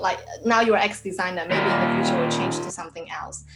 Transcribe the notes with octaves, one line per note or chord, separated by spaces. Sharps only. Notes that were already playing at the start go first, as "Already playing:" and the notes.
D#2 A#2